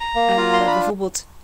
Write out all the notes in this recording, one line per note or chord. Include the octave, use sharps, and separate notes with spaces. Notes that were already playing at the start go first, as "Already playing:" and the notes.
Already playing: A#5
A#3
F4
C6
D4
B5